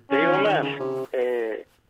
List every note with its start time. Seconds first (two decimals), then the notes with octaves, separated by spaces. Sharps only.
0.11 C#3 C#4
0.20 F3
0.28 D#3
0.40 C#3
0.45 D#3
0.62 C#3
0.80 C3